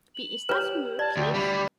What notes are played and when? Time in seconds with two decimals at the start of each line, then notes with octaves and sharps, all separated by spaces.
0.15 F#7
0.49 G4 B4 C#5
0.99 D5 A5
1.17 D2 G5
1.34 G3 D4 B5